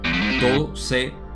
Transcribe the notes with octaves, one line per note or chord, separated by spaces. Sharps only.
E2
F2
G#2
C3
G#2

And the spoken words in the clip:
Todo se